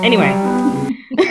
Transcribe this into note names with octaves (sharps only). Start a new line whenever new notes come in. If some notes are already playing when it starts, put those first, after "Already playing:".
Already playing: F#3
G3
B3
C#3